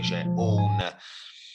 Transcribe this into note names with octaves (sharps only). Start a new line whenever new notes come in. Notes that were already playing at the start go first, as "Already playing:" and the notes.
Already playing: B2 F3 A5
G#3
F3
G#2
G#5